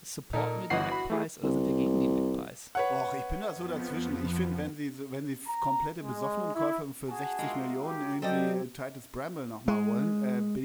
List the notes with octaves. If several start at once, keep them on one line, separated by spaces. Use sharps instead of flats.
A#2 D#4 A4 A#4
G1 E3 F#4 D#5 F#5 C7
B5
A3 E4 G#4
C2
B4 C#5 F#5
F2 F3 B3
A#5
G#3
E4
F#4 G#4 A5
G#3 F4 A#4 D5 E5
G4
F#3 C4 G4 A4 D5 D#5 G5
G#3